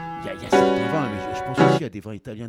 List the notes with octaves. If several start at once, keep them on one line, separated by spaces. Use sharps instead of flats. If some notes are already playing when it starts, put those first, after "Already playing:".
Already playing: E3
G3 C#4 F#4 B4
C#3 E3 G3 C#4 F#4